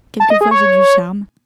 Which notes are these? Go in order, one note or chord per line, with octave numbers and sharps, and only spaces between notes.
A5
D#5
G#4
C#5